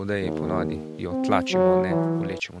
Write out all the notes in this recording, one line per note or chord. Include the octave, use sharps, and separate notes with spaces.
D#2
C4
F#3
E3